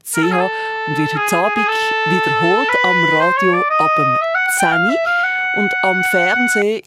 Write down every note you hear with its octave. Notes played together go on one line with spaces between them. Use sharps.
A#4
A4
G#4
A4
G#4
G#4
G#4
G#4
A4
B4
C5
C#5
D5
D#5
E5
F#5
F#5
G5
F5
E5
F5
F#5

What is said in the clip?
www.srf1.ch und wird heute Abend wiederholt am Radio ab dem 10. Und am Fernsehen